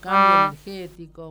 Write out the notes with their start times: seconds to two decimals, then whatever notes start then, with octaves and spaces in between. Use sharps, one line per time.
0.10 G3